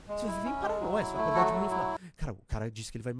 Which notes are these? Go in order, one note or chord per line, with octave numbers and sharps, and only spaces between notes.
G#3
E4
C#4
G#3
F#3
E4
A3
F#3 F#4 A4
F#3
E4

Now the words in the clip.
Você vai viver em paranoia. Você vai acordar de manhã e falar: Cara, o cara disse que ele vai me